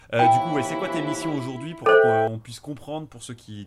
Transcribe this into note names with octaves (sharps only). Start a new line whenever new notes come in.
D#2 C3 E3 E4 G5
A4 C5 E5 G5